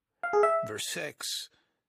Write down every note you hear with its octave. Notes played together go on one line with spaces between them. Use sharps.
F5
G#4
E5